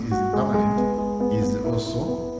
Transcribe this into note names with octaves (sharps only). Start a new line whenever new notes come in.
F#4
G#3
G#3
B3
G#3
B3
B3
E4
E4
B3